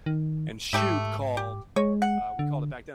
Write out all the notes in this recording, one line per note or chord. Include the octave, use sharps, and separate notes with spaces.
D#3
G#2 A3 G4 E5
G4
G#3 C#5
F#5
D3